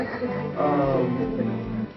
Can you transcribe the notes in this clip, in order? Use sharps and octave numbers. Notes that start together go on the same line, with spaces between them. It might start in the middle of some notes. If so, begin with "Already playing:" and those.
D3 G3 G#3 B3
C#3 F3 D4 F#4 A#4
F3 C4
A#2 G3 A3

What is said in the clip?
um,